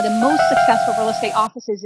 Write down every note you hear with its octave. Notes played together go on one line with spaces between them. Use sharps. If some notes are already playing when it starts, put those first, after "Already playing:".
Already playing: F5
F#5
G5
E5 F#5
F5 G5